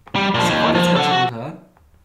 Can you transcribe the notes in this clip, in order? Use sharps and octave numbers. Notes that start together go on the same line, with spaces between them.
G3
A#2 F3
D#2
F3
A4 F#5
F#4